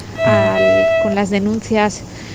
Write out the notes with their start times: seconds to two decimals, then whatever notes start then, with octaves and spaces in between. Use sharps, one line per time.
0.16 E5
0.55 E5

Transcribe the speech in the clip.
al, con las denuncias